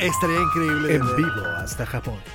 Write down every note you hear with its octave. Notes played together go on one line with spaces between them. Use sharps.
C6
D6
D#6
F#6
D#6
F#6
F#6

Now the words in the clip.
Estaría increíble. ver. vivo hasta Japón.